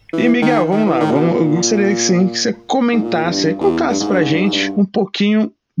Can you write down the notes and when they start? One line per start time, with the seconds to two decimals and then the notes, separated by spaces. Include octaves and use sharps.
0.13 E3
0.42 D#3
0.72 D#3
0.86 E3
1.00 D#3
1.11 A#2
1.15 B2
1.28 A#2
2.93 G#2
3.03 A#2
3.24 E2
3.31 G2
3.60 E2
3.89 G2
4.00 G#2
4.10 G2
4.21 G#2
4.32 G2
4.42 G#2
4.53 G2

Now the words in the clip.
E Miguel, vamos lá, vamos, eu gostaria que sim, que você comentasse, contasse pra gente um pouquinho